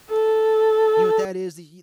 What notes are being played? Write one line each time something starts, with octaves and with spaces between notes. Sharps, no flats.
A4